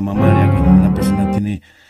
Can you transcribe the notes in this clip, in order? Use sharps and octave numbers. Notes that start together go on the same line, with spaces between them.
G1 C#3 F3 C4 C#4
C#2 D3 F#3
D#2 G3 C4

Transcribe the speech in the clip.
mamaria, cuando una persona tiene